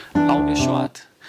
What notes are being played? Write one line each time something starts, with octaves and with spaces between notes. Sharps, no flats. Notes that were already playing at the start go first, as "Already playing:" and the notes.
E3 D4
D2
C3